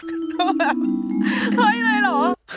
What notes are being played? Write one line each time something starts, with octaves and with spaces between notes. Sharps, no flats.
E4
D#4
C#4
B3
G3
G#3
G#3
B3
C#4
G#4 B4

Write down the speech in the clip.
แบบเฮ้ยเลยเหรอ